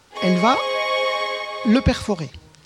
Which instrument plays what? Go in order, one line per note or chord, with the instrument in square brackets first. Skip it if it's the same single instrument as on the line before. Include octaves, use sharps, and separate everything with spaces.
[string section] G#4 C5 D#5 C#6